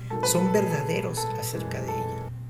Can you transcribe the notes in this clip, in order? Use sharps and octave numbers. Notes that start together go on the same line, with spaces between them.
G#2 D#3 F#3 A4
B4
A4
A4
G#4
A4
A4
F#2 E3 G#3
A4